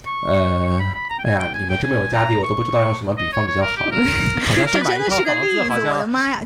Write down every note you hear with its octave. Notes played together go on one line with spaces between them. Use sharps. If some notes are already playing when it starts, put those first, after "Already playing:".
C#6
C#6
C#6
B5
B5
A#5
G5
G#5
G5
G#5
G5
G#5
A#5
C#6
D#5
C#5
C#5
A#4
G4
A#4
G#4
A#4
B4
B4
A#4
G#4
E4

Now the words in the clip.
呃。哎呀，你们这么有家底，我都不知道用什么比方比较好。好像说这真的买套房是个例子，我好像的妈呀！